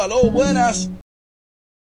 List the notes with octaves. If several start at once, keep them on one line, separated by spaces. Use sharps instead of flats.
G#3
D4
F#3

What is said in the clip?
Aló, buenas.